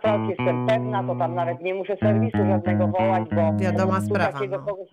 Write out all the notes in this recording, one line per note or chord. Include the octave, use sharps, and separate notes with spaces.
A2
B2
A2
G#2
G#2
A2
G#2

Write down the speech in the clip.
pralki, jestem pewna, to tam nawet nie muszę serwisu żadnego wołać, bo Wiadoma sprawa, takiego no. kogoś